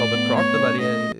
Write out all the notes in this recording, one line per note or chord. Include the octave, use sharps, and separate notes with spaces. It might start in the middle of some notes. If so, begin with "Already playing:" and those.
Already playing: A2 D5
B3
A3 C#5
C#4
A3 D#5